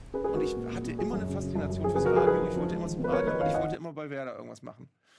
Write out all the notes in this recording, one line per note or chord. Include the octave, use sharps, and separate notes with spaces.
C#4 G#4 B4
G#4 B4
G#3
F#4 A#4
C#4
A#2
A#2
A#2
F#3 G#4
F#2
C#3
C#3
F#2
F#2
F3 G#4
C#3 G#4 B4
F#4 A#4
F3 G#4 B4
D#4 G#4 B4
F3
F3
G#3
D#3
B3
B4
B3 A#4 C#5
D#3 B4 D#5
D#3 C#5 F5
D#4 D#5 F#5